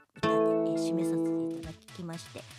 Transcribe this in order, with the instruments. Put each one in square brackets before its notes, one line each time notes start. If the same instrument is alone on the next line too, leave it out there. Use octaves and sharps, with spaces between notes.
[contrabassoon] E3 [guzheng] A3